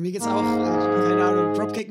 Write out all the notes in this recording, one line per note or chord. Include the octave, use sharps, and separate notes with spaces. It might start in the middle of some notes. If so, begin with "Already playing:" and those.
G#2 A#3
G#4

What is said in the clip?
mir geht's auch, äh, keine Ahnung, Dropkick